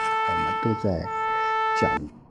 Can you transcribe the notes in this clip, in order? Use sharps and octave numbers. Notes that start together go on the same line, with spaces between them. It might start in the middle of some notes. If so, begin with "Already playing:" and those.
Already playing: A4
A4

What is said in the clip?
我们都在讲